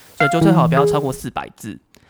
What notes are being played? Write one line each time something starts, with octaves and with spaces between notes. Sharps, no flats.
F5
E3
G#4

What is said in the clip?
所以就最好不要超过四百字。